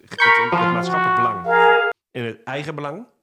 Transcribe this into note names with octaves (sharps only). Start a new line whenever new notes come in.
A#4 B5 C#6 G6
F3 F4
F#4
G#4 A#4 F5